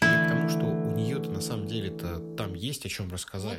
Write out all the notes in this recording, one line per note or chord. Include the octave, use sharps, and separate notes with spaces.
D3 E3 A3 E4